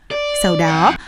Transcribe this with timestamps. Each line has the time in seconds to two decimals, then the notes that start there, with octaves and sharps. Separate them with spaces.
0.11 D5
0.68 F2 F#5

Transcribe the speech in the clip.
Sau đó,